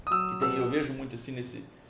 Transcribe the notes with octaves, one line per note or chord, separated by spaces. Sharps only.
D#6
F#3 E6
B2 E6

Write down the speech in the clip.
Que tem, eu vejo muito assim nesse,